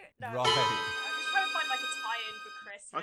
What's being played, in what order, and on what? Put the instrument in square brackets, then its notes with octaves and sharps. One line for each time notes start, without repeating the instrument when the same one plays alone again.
[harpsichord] A4 B5 C6 [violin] D#6 G6